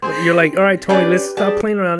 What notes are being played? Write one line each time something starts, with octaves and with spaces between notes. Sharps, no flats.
C4 G#4 C5 C6
C#4 D4 G4 B4 D5
G3 D4 G#4 A5